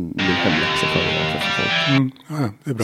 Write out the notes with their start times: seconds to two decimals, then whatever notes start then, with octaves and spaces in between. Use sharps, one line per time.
0.20 F2
0.50 D#2
1.42 G3
1.70 E3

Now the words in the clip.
min hemläxa före jag träffar folk. Mm, ja, det är bra.